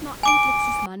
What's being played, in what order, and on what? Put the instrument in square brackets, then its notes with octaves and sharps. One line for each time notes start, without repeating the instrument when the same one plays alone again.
[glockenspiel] G#5 D6 D7